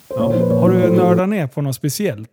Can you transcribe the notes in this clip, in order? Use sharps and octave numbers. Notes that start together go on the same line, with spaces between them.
C5
A#2 C#5
C5
F3
B4
A#2 C#5
F3 C#5
C#5
A2 C5
F3 F#4